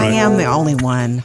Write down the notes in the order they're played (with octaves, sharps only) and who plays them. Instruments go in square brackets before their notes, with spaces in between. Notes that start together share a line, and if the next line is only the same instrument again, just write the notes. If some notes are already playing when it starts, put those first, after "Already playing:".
Already playing: [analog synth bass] B2
[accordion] A3 B3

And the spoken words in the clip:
I am the only one.